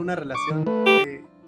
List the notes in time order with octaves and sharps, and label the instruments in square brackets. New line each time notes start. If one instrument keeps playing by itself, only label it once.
[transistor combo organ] C#6 D6
D#3
A3 B4
[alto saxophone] G4